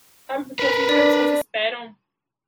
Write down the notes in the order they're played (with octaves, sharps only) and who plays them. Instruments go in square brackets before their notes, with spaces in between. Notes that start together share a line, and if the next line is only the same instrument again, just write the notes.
[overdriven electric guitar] A#4 B4
[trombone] D4 [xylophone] D5